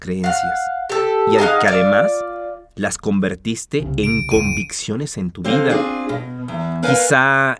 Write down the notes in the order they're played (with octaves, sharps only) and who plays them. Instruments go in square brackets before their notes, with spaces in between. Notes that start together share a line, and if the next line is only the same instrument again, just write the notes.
[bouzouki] F5 F#5
G4 A4
D#4 G#4 F5 F#5
F4 D5
[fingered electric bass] C2 C#3
[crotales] D7
[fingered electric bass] F#1 C#2 [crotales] D#7
[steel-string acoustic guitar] D3 C4 C5 F5
C4 D4 F4 G#4
B2
E2
A#4 B4 F5 G#5